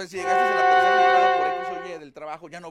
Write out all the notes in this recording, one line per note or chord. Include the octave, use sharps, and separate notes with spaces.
F#4 G4 C5 F#5